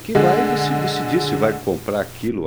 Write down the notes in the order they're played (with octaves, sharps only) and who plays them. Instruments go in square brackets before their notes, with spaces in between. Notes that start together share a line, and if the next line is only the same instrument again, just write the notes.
[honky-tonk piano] D3 G#3